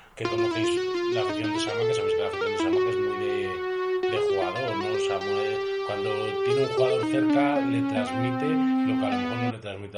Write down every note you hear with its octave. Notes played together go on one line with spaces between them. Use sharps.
F4
F4
E4
F4
F#4
F4
F#4
D#4
D#4
E4
A#4
A4
G4
A#4
A4
E4
F#4
F#4
G#4
G4
F4
F4
E4
F#4
G4
G4
G#4
A4
G4
A4
D#4
D4
C#4
B3
C4
B3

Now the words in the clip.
que conocéis la afición de Salma, que sabéis que la afición de Salma que es muy de, de jugador, ¿no? O sea, cuando tiene un jugador cerca le transmite lo que a lo mejor no le transmite